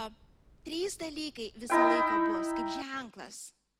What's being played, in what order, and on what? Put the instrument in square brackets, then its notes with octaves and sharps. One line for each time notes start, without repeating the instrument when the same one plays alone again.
[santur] D#4 E4 G5